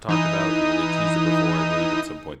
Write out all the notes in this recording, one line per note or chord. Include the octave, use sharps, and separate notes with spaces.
E3 D#4 D#6